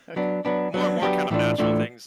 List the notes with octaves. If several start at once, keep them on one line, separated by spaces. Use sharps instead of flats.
F#3 B3 D4
F#3 B3 D4
F#3 B3 D4
F#3 B3 D4 G4
A2 E3 A3 D4 F4
A2 E3 A3 D4 F4